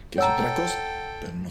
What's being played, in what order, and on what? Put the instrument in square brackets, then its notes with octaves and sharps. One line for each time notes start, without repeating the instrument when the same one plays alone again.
[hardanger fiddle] A4 G5 [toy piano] C#5 A#5 [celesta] F#5 E6